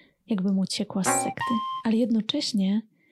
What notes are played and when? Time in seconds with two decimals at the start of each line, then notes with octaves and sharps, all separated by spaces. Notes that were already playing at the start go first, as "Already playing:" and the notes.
1.06 B2 C4 C#4 G5
1.41 A#5 C6